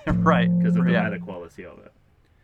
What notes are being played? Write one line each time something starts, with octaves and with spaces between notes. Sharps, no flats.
A2 F3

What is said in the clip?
right. because of the yeah. meta quality of it.